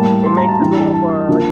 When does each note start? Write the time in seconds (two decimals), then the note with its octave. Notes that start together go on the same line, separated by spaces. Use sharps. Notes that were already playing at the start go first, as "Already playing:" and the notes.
Already playing: A2 G3 A#3 A5
0.26 C6
0.37 A#5
0.48 A5
0.60 G2 E3 G3
0.94 A5
1.28 D3 F3 A#3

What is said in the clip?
in de meeste dorpen, eh, als je